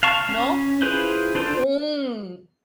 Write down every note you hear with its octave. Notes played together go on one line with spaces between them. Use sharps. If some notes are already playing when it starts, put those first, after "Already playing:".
F5 A5 C#6
C#4
E4 F4 G#4 B4 C5
D4 F4 A4 C5 D5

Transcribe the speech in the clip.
¿no? Un,